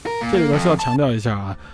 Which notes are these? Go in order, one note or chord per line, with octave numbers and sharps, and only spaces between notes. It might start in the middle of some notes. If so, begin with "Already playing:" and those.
A#4
A#2
A#3
F2
A5